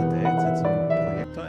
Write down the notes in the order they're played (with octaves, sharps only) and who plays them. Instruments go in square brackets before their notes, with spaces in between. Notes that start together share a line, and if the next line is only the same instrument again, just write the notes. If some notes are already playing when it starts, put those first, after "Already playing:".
Already playing: [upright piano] E1 E2 C3 E3 B3 F#5
F#5
F#5
E5
D5
E5